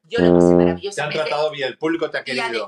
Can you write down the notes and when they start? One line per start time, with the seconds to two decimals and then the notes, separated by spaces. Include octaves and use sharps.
0.18 F2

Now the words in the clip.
Yo lo pasé Te han maravillosamente. tratado bien, el público te ha Y, ade- querido.